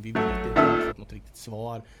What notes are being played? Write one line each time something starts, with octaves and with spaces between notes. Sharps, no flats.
F#3 A3
A#2 D#3 A4 E5 E6